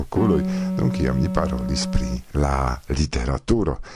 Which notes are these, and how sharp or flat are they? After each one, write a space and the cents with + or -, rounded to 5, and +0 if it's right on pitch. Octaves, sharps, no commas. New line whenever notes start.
F#3 +15